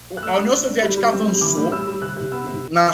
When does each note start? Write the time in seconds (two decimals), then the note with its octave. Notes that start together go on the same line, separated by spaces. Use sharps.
0.17 F#6
0.23 A3 E6
0.37 D4
0.53 D4
0.67 D4
0.82 G3
0.97 G3
1.12 C4
1.28 G3
1.41 E3 D6
1.57 A2
1.72 G3 E6
1.87 G3
2.02 C3 F#6
2.16 C3
2.32 B3 E6
2.47 C3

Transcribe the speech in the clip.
a União Soviética avançou na